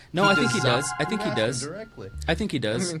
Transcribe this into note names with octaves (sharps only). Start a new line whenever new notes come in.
F#5 G#5 C6 F6
D2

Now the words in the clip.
No, I think he does. I think he does. directly. I think he does.